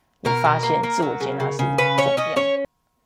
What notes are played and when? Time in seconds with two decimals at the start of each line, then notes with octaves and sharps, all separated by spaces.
0.25 B2 A#4
0.44 B2
0.63 A#3
0.83 A#3
1.02 F#3
1.21 C#3
1.40 C#3
1.59 C#3
1.78 C#4 B4
1.98 C#4 C#5
2.17 C#4 D#5
2.36 C#4 C#5